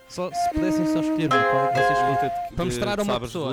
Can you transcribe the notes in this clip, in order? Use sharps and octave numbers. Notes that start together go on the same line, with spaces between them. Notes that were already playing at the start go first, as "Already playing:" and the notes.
F5
D#4
C4 G#4 C5 F5
G#4 C5